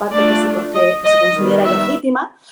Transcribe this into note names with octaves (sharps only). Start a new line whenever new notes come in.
A3 D4 F4 D5
D#5
D#5
D#3 G3 B3
E5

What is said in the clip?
parte que se, que, se considera ilegítima,